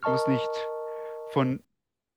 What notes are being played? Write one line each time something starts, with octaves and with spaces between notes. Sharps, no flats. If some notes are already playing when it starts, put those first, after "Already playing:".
A#4 D#5 A5 C#6 F6